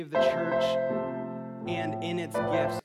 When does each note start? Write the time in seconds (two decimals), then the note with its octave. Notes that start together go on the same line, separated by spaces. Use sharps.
0.15 C3 F3 A3 C5 E5
0.52 C5 E5
0.89 C3 F3 A3
1.61 A2 F3 A3
2.34 A2 F3 A3 B4 D5
2.53 C5 E5